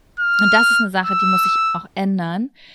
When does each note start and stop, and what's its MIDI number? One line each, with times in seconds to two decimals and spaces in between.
0.19 0.84 89
1.06 1.80 88